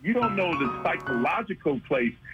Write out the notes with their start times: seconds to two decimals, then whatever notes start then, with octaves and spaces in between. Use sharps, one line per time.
0.21 C#2 E6
0.53 C#6
0.64 F#3 D#6
1.07 C#3 F#6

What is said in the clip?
You don't know the psychological place